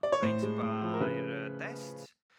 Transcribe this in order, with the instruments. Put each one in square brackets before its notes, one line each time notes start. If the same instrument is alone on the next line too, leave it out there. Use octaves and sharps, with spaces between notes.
[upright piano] D5
C#5
A2 C5
G#3
A2
F3
A#4
C#3 B4